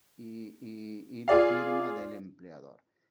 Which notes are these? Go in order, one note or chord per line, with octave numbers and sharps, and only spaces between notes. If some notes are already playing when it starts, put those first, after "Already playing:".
F4 G#4 D5 F5